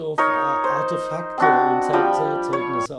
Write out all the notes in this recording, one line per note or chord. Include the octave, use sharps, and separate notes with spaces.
D#4 A#4 C#5
C5
C4 D4 F#4
F3 G3 G5 B5
C#5